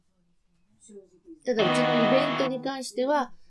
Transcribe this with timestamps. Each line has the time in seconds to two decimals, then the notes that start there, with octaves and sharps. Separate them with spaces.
1.59 D#3 E3 B3 F#4 D#5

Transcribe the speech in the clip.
ただ、うちのイベントに関しては、